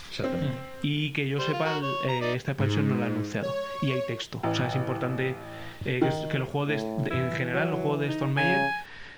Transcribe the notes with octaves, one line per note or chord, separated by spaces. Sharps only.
C4
G3 C5
F4
F#4 A#4
C#5
A#5
D#4 D5
G#2
C#5
A1
D#3
A2
E3 E4
F#3
D#4
C#3 G#5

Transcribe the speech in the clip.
Exactamente. Y que yo sepa, el- eh, esta expansión no la ha anunciado. Y hay texto. O sea, es importante eh, que, los juegos de, en general, los juegos de Stone Meyer